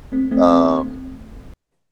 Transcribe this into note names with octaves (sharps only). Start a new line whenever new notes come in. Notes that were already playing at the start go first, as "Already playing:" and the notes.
A3 C4
A3 C4